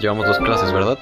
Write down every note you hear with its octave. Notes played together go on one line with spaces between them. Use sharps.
D2 C3 D5 F5
A#2 C#3 C4 D6
E3 A#3 B3 A5 D#6
D2 G3 A#4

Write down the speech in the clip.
llevamos dos clases, ¿verdad?